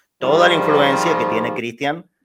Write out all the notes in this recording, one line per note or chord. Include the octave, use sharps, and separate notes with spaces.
G#2 D#3 F3 G3